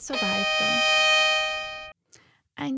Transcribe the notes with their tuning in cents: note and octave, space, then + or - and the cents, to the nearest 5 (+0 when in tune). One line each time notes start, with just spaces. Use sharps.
D#5 +0 G5 +0